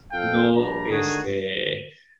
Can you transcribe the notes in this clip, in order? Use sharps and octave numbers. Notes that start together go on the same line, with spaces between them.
F2 A4 F5 G5
A#1 G3 D4 A#5
D3 D#3 D4 F#4 G#4